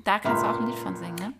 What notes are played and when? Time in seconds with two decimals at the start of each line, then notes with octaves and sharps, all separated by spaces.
0.24 C#2 A#2 E5 B5 C6 F6